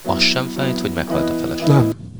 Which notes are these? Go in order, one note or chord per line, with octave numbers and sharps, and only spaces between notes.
F#3 B3 E4
F#3 B3 E4
E3 B3 E4 B4 D#5
E3 B3 E4 B4 D#5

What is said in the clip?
Az sem fájt, hogy meghalt a feleségem? Nem.